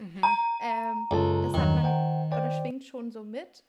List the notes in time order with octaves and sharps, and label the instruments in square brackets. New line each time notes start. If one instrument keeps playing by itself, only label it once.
[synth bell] A#5
[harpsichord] C#2 [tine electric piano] F#2 A4 A5
[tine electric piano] E2 G2 F#3 [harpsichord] D#3
[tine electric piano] C5 F#5 G5
C5 D5 G5